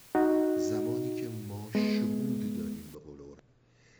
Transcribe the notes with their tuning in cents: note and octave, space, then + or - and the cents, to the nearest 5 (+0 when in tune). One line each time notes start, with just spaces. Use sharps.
D#4 +0 F#4 +0
G#3 +25 B3 +0